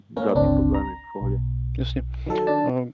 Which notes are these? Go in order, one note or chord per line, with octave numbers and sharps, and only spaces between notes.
A#3 C#4 A#4
G1 C#2 C4 D4
A#5
B1
D#3 F#3 A4
D4 A5